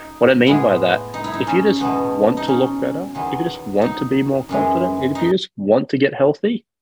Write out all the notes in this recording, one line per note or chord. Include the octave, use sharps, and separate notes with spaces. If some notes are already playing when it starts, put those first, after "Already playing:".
Already playing: D#4
A2 G#3 B3 E4
D#4
E4
D#4
C#4
E2 B2 A3 B3
D#4
C#4
E2 D#3 F#3 B3
D#4
F#2 E3 G#3
D#4